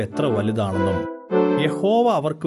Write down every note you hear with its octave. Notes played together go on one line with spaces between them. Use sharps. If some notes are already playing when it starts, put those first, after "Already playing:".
A3 D4 F#4 A4 C5
C4 E4 B4
F#3 A3 D4 A4 C5